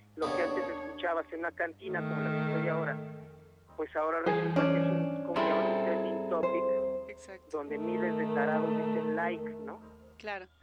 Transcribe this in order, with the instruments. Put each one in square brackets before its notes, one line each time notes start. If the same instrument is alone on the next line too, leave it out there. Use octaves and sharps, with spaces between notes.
[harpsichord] D#2 C#3 B3 [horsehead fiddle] D4 C#5
[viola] D#3 A3
[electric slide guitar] E3 C5 [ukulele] G#4
[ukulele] C#4 D5 [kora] D4
[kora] G3 C4 E4 [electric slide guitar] G#4 A4 A#5
[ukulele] C5
[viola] D#3 A3